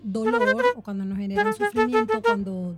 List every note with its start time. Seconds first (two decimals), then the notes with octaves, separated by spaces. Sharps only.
0.25 A4
0.32 A#4
0.39 B4
0.46 C5
0.58 C5
0.62 B4
1.36 G#4
1.44 A4
1.60 G#4
1.76 A4
1.93 A4
2.09 A4
2.24 A#4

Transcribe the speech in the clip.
dolor o cuando nos generan sufrimiento, cuando